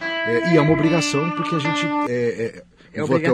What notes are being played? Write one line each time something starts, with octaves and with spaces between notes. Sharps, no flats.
E4
D4
D4